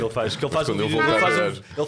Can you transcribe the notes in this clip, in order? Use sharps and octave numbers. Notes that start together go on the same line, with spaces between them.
D#4
E4
A4
D4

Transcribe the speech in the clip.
Ele faz, que ele, Mas faz um quando eu vídeo, ele, voltar faz um, ele